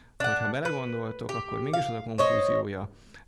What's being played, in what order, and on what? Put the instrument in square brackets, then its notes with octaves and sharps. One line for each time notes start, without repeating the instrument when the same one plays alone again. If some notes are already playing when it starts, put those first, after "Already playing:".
[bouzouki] D4 F#5
B4
G4
F5
C5 C#5 D#5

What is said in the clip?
hogyha belegondoltok, akkor mégis az a konklúziója